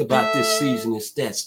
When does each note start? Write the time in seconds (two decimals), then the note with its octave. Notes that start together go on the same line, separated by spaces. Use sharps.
0.11 A3 E5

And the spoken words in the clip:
about this season in stats